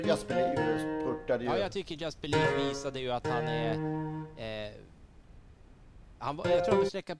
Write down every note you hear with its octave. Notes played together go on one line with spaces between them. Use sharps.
G#3
F3
D#3
D#3
C#3
D#3
F3
G3